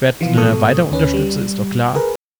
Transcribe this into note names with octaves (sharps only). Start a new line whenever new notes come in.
E3 F3 F4
G#2 B2 G#3 A4 C#6 D#6
D2 C#4 B4
G3
G#4 A#4 B4